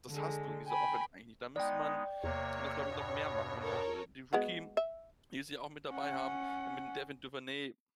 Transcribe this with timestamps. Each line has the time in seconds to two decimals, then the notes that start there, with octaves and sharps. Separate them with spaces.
0.11 D3 G#3
0.66 G5 G#5 B5
1.56 G#3 B3 D#4 D5 G5
2.24 E2 C3 A#3 C#5
2.89 G2 B2
3.61 A4 A#4 C#5
4.33 G#3 B3 F#4
4.77 E5
5.89 C#4 F#5